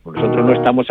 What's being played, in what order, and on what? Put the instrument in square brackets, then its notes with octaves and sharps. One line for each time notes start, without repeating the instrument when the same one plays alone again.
[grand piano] B2 [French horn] D#3
[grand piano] A#3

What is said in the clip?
nosotros no estamos